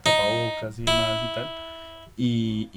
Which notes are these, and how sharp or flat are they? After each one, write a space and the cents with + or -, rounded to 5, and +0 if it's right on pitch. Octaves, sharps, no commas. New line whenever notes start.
D#4 +0
E4 -10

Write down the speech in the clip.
tapabocas y demás y tal. Y,